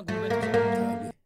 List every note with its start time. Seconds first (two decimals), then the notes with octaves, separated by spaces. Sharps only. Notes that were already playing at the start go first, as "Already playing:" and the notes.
0.08 A3
0.30 A#3
0.42 A3
0.54 A#3